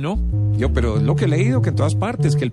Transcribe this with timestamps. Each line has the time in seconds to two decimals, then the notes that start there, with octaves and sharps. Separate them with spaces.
0.14 A#1
0.32 G#2
0.64 D2
0.94 D3
1.21 C3
1.54 A2
1.73 G#2
2.18 D3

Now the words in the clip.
no? Yo, pero es lo que he leído, que en todas partes, que el